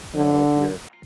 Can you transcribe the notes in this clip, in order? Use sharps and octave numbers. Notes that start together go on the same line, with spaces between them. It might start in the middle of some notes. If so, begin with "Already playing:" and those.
D3